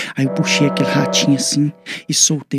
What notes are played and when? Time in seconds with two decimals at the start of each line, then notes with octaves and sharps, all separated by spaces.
0.24 G2 A#2 D#3 E3 F#3